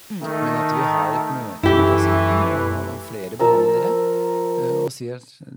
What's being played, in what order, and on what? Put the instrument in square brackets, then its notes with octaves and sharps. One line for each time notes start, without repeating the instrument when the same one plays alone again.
[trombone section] D#3 A3
[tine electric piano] F#2 [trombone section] E3 A3 [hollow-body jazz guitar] E4 G4
[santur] F3 A#4 D5 E6